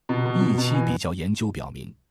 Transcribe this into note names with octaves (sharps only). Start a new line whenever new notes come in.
B2
B2
B2
B2
E3 G#5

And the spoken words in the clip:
一期比较研究表明，